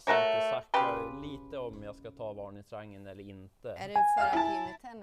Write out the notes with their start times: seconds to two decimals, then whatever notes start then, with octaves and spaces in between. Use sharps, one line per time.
0.07 A3 F#4 A#4 C#5
0.74 C#3 G4 B4 C6
3.96 G#5
4.17 F5 F6
4.33 E4 A5